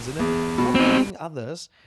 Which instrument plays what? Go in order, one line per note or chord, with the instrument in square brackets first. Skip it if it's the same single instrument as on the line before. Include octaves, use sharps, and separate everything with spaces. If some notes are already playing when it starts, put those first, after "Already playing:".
[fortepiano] E2
B2
[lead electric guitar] C4 D#4